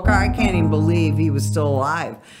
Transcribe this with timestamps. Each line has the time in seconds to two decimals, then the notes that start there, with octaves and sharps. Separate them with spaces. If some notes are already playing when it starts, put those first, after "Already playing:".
0.04 A1 F2 B3
0.38 F#1 A#3 B3
0.54 G#2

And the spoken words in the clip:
car, I can't even believe he was still alive.